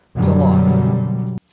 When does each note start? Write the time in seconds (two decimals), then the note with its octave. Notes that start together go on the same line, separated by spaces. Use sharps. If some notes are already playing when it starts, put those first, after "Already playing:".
0.16 F#2 B2 D3 F#3 G3